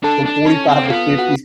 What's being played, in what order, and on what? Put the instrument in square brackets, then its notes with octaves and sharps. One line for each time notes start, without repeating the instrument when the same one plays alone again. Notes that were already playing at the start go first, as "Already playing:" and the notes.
[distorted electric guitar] D4 [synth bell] A4 A5
[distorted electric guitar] D4
C#4
C4
A#3
[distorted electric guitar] B3 [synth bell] F4 F5
[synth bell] F#4 F#5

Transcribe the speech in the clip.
from 45 to 50s